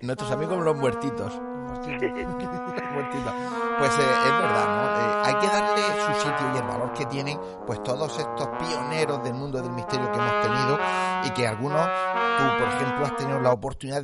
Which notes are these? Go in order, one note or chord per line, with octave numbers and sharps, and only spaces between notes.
G#3
A#3
A#3
B3
A#3
G#3
D3
B2
A#2
F#2
G#2
A#2
B2
A#2
F3
G#3
G#3
G#3
F#3
F#3
A#3
B3
A#3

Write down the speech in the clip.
Nuestros amigos los muertitos. Los muertitos. muertitos. Pues eh, es verdad, ¿no? Eh, hay que darle su sitio y el valor que tienen, pues todos estos pioneros del mundo del misterio que hemos tenido y que algunos tú, por ejemplo, has tenido la oportunidad